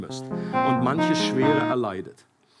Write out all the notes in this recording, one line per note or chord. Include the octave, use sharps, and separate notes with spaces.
C3
F3 G#3
A#2 C4
F3 A#3
F3 D#4
G#3 D#4
A#2 D#4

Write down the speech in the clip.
müsst und manches Schwere erleidet.